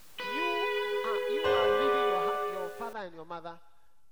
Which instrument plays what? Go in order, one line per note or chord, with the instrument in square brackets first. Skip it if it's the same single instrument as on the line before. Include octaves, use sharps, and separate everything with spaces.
[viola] G#4 [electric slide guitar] B4
[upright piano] C5 [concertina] D5 F#5